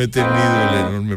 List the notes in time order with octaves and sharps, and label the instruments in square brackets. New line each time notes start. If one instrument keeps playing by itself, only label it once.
[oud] F2 A3 F4 [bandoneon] G#2 B4 D#5 [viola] C4 [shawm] G5
[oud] C#3 A3 C#4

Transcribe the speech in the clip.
he tenido el enorme